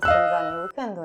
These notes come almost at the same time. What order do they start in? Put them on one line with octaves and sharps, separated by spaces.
F#6 E6 F5 D#5